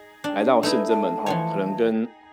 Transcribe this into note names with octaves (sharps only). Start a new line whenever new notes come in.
D4
A3 D#4 E4 B4
A5
E3 F3 C#5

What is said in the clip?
来到圣真门哈，可能跟